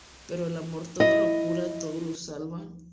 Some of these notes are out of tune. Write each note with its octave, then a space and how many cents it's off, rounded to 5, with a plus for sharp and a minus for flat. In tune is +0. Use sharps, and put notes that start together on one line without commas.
E4 +0 D#5 +0